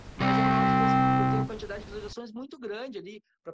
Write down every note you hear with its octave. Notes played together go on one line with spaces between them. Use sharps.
C3 G3 C4